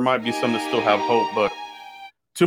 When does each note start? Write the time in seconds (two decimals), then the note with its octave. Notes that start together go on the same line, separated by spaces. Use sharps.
0.22 A#3 D#4 G4 G#5
0.98 A#5
1.37 G#5
1.75 G5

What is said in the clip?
might be some that still have hope, but too